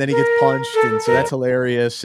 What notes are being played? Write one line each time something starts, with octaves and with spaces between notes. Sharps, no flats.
A#4
A4
A#4